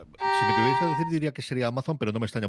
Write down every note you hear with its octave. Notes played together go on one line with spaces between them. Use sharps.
G4 A#5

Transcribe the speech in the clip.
Si me tuvieras que decir, diría que sería Amazon, pero no me extraña.